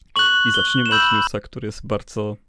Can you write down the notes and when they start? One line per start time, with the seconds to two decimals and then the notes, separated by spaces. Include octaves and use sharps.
0.16 C#6 F#6 F#7
0.54 G7
0.86 E7
0.91 B5 E6 G6 F#7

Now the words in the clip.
I zaczniemy od newsa, który jest bardzo.